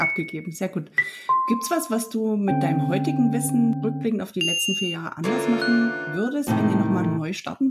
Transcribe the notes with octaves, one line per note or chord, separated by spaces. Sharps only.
C#7
B6
C6
D3 C4 C#4 G5
F7
D3 E3 A#3 C#4 F4
F#6
F2 A2 C3 D#3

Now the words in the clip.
abgegeben. Sehr gut. Gibt's was, was du mit deinem heutigen Wissen rückblickend auf die letzten vier Jahre anders machen würdest, wenn ihr nochmal neu starten